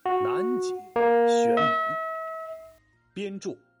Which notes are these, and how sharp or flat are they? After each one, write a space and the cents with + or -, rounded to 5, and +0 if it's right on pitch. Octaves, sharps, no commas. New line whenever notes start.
F#4 -10
A#3 +10
E5 -35